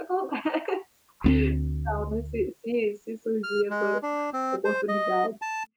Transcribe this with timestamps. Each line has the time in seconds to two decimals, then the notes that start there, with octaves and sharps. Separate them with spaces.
1.24 D2 B3 C4
3.44 F6
3.71 G#3
4.03 D4
4.33 C4
4.65 C5
4.88 D#5
5.42 A5